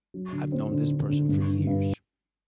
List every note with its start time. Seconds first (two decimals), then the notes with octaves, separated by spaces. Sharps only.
0.14 F#3
0.32 D3
0.52 C4
0.71 D3
0.90 D3
1.09 D3
1.29 G2
1.47 D3
1.67 G2